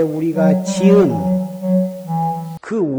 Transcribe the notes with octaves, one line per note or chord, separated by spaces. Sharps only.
F#3
G3
F#3
E3
F#3
F#3
E3